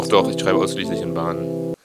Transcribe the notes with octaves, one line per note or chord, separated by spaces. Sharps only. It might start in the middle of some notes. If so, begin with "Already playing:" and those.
Already playing: C3 E3
A3 C4
C4 E4
C3 E3 A3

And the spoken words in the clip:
Doch, doch, ich schreibe ausschließlich in Bahnen.